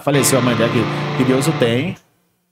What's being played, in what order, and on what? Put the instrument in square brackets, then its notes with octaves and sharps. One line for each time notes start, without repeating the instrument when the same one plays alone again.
[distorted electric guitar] D3 F3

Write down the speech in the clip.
faleceu a mãe dela, que, que Deus o tem.